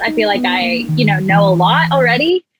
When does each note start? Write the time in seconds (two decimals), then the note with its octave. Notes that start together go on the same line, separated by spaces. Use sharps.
0.08 D#4
0.35 B3
0.62 A#3
0.89 D#3
1.29 E3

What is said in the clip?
I feel like I, you know, know a lot already.